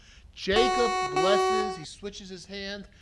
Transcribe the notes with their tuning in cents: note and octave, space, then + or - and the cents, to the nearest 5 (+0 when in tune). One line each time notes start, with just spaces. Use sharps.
F#4 +5
F#4 +25